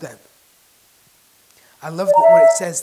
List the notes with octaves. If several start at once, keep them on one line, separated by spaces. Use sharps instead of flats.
D5
A#5
E5